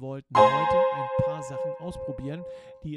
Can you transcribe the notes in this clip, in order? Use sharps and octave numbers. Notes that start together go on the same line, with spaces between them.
C5 G#5 A#5 C6